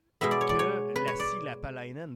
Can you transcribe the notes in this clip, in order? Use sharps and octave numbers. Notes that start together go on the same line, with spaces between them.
B2 G#3 B3 E5
D5
C#5
D5
C#5
B4
C#5
D5